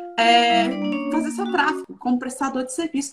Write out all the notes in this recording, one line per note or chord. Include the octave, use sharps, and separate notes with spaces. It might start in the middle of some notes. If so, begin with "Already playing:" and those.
Already playing: F4 F5
B3 E4
G3 E4 E5
D4 D5
A#3 D4
C#4 C#5
A#3
C#4 F#4